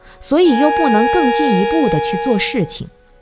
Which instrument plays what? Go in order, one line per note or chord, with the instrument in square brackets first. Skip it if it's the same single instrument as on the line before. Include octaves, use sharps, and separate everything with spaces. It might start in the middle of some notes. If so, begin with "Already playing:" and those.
[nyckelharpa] A#4 G#5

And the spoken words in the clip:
所以又不能更进一步的去做事情，